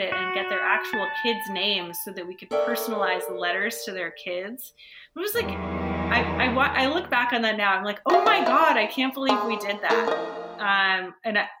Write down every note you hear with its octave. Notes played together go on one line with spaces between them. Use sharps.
F#4
A5
A4 A#4 C#5 D5 E5 G5
E2 D#3 F#3 G3
F#4 G#4 F5
E3
E4
G#3
A3 E4 A#4
F3 D#5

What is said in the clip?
it and get their actual kids names so that we could personalize the letters to their kids. It was like I, I, I look back on that now i'm like oh my god i can't believe we did that um, and